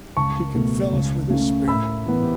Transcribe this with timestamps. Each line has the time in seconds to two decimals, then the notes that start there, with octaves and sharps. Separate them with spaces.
0.17 C#2 A5 C#6
0.55 B2 A3
0.93 C#2
1.30 C#3 A3
1.68 A2 B5 E6
2.06 E3 B3